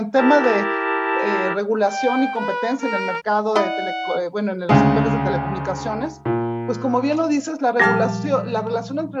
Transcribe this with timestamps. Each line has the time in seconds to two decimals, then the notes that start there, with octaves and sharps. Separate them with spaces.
0.17 E4 G4 A#4 A5
1.90 G5
2.39 B4
2.81 A#4
3.56 E4 D5 D#5 F#5
4.69 D2 C#3 G#3
6.25 A#2
7.80 A#2 F3 G3 G4 A5 F6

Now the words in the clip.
en tema de eh, regulación y competencia en el mercado de tele, eh, bueno, en los sectores de telecomunicaciones, pues como bien lo dices, la regulación, la relación entre